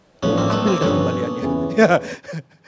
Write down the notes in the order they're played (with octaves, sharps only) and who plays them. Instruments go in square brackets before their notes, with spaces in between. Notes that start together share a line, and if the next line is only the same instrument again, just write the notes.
[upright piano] A1 A2 F3 A3 D4 [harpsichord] B3 C#4
[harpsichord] A#3 C4
A3 B3
A#3 C4
[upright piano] G2 D3 F3 A3 D4 [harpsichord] B3 C#4
[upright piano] E2 C#3 E3